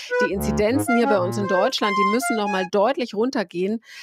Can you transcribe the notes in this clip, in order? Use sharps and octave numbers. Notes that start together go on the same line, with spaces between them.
B4
D2
G#2
F5
C#4
A#2
C5
C6
F5
G#5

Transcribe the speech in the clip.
die Inzidenzen hier bei uns in Deutschland, die müssen noch mal deutlich runtergehen.